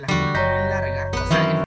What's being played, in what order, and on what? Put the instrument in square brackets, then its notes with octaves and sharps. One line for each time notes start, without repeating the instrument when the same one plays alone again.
[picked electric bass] E2 F3 [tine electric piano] D3 [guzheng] G3 F#4
[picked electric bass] F#1 [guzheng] F#3 [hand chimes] C#5 A#5 G6 [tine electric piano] D#5 A#6 B6
[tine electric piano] A#1 [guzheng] B3 B4
[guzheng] F#2 C4 C#4 [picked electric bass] D#3 [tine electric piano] E3 F#3 [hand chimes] E5